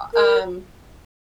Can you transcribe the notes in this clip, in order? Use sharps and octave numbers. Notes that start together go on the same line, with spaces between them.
A#4